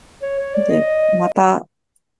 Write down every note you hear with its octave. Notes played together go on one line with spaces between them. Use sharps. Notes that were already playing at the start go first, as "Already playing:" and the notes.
C#5
C#5
D5
D#5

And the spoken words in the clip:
で、また、